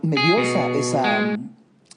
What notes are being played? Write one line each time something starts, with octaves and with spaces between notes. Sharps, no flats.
G#4
B2
G#3